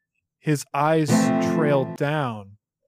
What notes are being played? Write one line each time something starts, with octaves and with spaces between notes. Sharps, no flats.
D3 E3 F3 A3 C4 E5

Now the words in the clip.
his eyes trail down